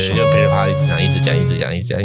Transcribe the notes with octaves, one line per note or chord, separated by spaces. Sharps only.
C#5
C#5
G#5
G#3